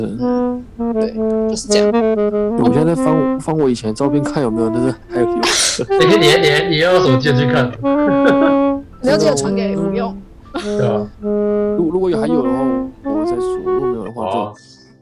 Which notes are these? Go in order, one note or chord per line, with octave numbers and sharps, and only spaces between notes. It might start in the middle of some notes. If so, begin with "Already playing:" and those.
B3
A#3
A3
A3
G#3
A#3
A3
G#3
G#3
A#3
B3
C4
D4
E4
F4
G4
F#4
E4
F4
G4
F#4
C4
B3
C#4
D4
C#4
G#3
G3
G#3
G#3
A3
B3
C4
C#4
D#4
F4
F#4
F#4
F#4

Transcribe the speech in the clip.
嗯，对，就是这样。我现在在翻翻我以前的照片，看有没有那个 还有留着。哎、你你你要手机去看，你要记得传给嗯不用。对啊？如果如果有还有的话，我我会再说；如果没有的话，哦就